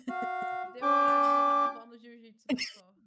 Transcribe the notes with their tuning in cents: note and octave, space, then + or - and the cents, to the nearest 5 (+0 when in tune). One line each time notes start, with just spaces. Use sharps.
F#4 -15 F5 +0
C#4 +45 G5 +35 D6 +0